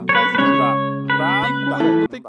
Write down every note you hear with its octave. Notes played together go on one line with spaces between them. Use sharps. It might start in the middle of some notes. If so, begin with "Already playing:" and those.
Already playing: B2 F#3 A3
C#5
B4
B4
C#3 G#3 C#4 C#5
B4
A2 E3 A3 E4 A4